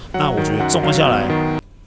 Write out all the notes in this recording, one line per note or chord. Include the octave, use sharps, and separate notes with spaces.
F#3 F#5
D#3
F#2 F#5
F#3 F5
B3
D#3